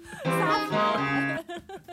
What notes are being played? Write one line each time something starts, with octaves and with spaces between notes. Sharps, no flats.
E3 G3 C4
D#4 G#4
F#3 G#3 A#3
C#3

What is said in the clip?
仨评委，